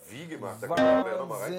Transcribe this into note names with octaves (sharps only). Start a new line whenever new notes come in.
C4 D#5